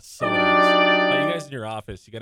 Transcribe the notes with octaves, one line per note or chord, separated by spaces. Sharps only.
F#3 D4 D#4 G4 D5